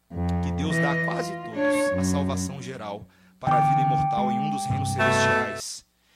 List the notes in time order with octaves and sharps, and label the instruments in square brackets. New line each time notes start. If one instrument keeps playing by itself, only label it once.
[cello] F2
E3 D#5
F4
D4 C#5
F#2
[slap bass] D3 E3 B3 [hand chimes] G5 D6
[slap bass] G#3
G2 C3
[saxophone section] B2 A3